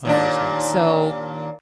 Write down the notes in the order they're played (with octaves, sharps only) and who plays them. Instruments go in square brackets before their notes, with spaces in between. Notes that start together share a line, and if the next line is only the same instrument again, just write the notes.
[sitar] D#2 A#2 D4